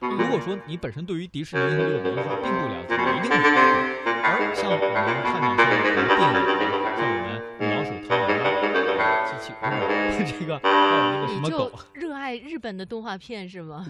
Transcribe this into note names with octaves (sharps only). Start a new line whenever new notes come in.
B2
A#2
F#2
F#2
F#2
G2
G2
C3
A#2
B2
C3
D3
D3
C3
A#2
A2
G#2
G2
G2
G2
A2
A#2
B2
B2
A#2
G#2
G#2
F#2
G2
G2
F#2
G2
G#2
G2
A2
A#2
G#2
G2
G#2
G2
G#2
F#2
G2
A2
A2
G#2
G2
G#2
G2